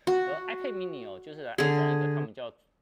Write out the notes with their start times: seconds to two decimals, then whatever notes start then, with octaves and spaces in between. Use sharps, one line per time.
0.07 F#4
1.58 D3 G#4